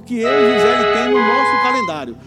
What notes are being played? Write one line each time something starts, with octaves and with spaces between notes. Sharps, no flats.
G#4 D#5 E5 F#5 E6
B4 G#5 C6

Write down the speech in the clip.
que eu e Gisele tem no nosso calendário.